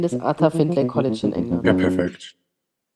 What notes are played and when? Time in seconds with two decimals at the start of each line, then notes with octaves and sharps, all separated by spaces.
0.12 B2
0.40 D#3
0.54 E3
0.68 F3
0.81 B2
0.95 A#2
1.09 A2
1.23 G#2
1.36 F2
1.50 F2
1.64 F#2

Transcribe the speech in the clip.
des Arthur Findlay College in England. Ja, perfekt.